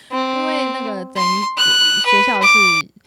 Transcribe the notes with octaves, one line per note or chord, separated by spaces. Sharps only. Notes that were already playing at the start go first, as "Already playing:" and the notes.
C4
C6
F#6
B4
D6